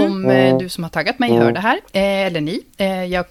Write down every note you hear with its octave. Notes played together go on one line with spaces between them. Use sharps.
C3
A#2